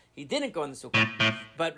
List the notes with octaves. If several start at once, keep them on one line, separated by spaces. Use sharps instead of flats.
A2
A2